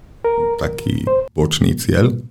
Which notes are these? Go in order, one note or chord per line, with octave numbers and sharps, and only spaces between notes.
A#4
C5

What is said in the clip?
taký bočný cieľ.